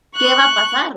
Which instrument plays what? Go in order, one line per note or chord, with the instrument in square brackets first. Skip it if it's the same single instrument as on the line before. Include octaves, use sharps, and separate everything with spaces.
[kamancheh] C#6 F#6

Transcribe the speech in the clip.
¿qué va a pasar?